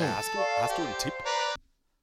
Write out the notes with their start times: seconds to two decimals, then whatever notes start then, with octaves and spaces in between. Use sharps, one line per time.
0.02 A4
0.35 D5 F5 C#6
0.69 G4 C5
1.26 B4 D5 A#5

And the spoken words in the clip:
äh, hast, du, hast du einen Tipp?